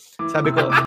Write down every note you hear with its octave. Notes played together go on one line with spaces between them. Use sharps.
E3 D6
C3 E6
C3 D6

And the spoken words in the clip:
Sabi ko,